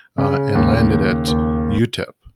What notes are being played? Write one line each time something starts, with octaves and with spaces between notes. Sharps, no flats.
C#3
D#2
D#2
D#2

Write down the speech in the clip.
uh, and landed at UTEP,